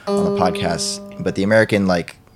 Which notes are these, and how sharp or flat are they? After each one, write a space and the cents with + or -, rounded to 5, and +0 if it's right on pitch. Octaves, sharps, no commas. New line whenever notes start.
G3 +40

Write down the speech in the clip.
on the podcast, but the American, like,